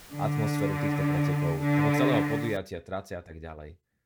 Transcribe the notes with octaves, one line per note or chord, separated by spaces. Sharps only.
D3
D3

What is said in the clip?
atmosféru týchto pretekov, toho celého podujatia, trace a tak ďalej?